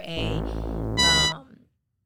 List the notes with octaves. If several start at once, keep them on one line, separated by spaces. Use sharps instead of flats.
A1
C#2 B5